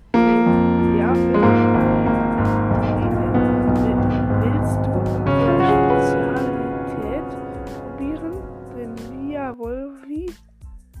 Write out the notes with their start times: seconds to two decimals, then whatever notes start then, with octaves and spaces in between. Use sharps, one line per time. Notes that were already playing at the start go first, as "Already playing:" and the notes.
0.14 F3 A#3
0.46 F2
0.79 F3
1.10 F3
1.34 G#3
1.42 G#2 A#3
1.74 G#1
2.06 G#1 A#3
2.38 G#2
2.70 B1
3.02 A#2
3.34 B1 B3
3.67 B1
3.98 G#1
4.30 G#2
4.62 G#1
4.94 F#3
5.26 C#3 C#4
5.47 F4
5.58 F#3 F#4
5.68 G#4
5.90 B4